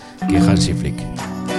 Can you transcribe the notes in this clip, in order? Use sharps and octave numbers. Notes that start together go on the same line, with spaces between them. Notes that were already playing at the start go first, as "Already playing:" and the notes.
F#3
D4
F3
B2
C3